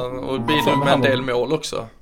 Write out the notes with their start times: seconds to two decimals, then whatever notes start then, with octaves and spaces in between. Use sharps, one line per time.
0.10 F#2
0.37 A#2
0.48 B5
0.58 A#5
0.65 A#2 B5
0.92 B3